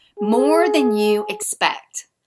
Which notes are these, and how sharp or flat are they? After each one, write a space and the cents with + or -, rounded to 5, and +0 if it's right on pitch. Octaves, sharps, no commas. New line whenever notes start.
G#4 +20